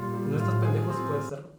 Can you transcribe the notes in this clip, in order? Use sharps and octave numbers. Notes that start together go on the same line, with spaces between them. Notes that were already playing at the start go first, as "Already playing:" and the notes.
Already playing: A#2 G3 F4
G3
G#2
A2 F4
G#4
C4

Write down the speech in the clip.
no estás pendejo, sí puedes hacerlo.